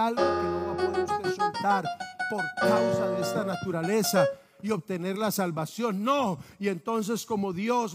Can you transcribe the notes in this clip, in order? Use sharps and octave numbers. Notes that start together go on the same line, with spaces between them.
F2 F3 G#3 C#4
F#4
F#4
G#4
F#4
G#4
A#4
B4
F5
F#5
F#5
F#5
A#2 F#3 A#3 F#5
F#5
F5
F5
F#5
F5
C#5